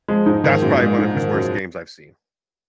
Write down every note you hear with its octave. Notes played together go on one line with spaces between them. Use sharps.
F3 G#3
G#2 D#4
G#2 D#3
F#2 A#2
G#3
D#4
D#3
F#2